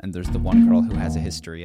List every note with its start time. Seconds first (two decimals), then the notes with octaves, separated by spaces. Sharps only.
0.25 D#1 F4
0.52 A#3
0.91 D#2 B3